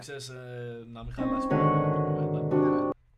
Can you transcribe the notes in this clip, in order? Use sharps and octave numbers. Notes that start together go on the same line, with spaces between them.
C4 C#4 D#4
G#2 B2 D3 D#3 C#5 F#5
C3 D4 F#4